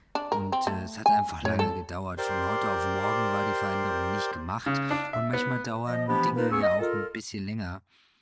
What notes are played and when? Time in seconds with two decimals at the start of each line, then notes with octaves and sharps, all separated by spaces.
0.15 D4
0.32 A#4
0.52 C4
0.67 A3
1.06 G#5
1.45 C#5
1.59 A4
2.18 G4 A#4 C5 D5 C6
4.66 C#3
4.91 D4
5.13 E5
5.33 B3
5.85 F3 D#5
6.08 E3 F3 B3 D4 G4 B5
6.35 A#3 D#4 F4 A#4 B4
6.51 D#2 B3 C#4 G#4 C#6 E6
6.62 D#5
6.79 F4 A4 A#4